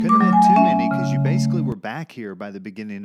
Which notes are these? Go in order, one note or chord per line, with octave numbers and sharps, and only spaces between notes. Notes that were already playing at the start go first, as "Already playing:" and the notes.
Already playing: A3
D6
F#3
G#5
C#4 E5
C#3
A3